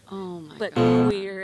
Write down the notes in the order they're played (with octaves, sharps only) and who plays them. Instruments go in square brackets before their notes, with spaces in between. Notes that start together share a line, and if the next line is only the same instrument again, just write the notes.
[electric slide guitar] B2 [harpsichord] F3 G#3 [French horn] A4